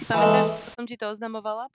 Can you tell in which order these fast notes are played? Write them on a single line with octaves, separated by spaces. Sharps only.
E3 G#3 A3